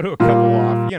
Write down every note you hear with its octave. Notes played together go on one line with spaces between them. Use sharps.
A#2 G3 A#3 F4